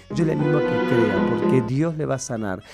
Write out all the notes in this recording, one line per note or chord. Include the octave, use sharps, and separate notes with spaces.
G#3
F#3
F3
D#3 B3 F4 B4
F3
F#3
F3
F3 G#3
F3 G#3